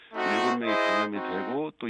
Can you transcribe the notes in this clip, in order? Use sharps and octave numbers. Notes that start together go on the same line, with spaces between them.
A3 C4 D#4 F#4
E4 G#4 C5 D#5
C4 D#4 F#4